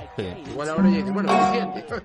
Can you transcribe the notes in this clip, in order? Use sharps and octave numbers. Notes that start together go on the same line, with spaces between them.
G3
F#3 A#3 F#4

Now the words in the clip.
Sí, Igual ahora ya dices, bueno, 27.